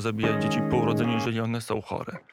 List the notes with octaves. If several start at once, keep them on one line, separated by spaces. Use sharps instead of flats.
D#3 G#3 C#4 G#4 D#5
A#3 C#4 G#4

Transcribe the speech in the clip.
zabijać dzieci po urodzeniu, jeżeli one są chore.